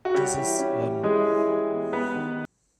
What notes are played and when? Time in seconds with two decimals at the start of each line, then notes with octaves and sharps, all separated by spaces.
0.05 F#4
0.14 G3 C#4 G4
0.37 E3
0.59 C#4
0.82 C#4
1.04 E3 G#3 G#4
1.26 E3
1.48 G3
1.71 B3
1.93 B3 B4
2.15 D#3